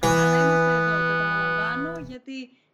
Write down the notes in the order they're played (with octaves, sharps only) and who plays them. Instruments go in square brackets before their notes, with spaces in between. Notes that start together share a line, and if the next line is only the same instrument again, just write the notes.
[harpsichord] E3 [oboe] B3